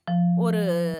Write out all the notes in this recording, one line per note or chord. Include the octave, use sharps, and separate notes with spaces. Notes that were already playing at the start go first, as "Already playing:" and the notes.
F3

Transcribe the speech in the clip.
ஒரு